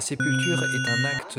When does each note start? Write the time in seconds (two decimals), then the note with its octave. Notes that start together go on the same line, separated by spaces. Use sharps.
0.19 C3 C4 F#6
0.43 F7
0.64 F#6
0.87 A#6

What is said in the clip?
sépulture est un acte